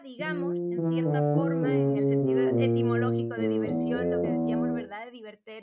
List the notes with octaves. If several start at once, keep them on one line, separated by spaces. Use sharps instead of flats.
F3
E3
D3
E3
C#3
C#3
C3
A#2
A2
E2
F2
E2